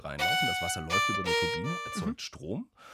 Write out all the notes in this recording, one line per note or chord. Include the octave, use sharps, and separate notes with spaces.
F#5
D5
A#4
D5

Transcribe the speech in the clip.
reinlaufen. Das Wasser läuft über eine Turbine, erzeugt Strom.